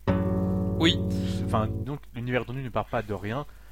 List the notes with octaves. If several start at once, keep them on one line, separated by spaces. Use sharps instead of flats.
A1 F#2 F#3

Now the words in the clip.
Oui. Enfin, donc l'univers étendu ne part pas de rien.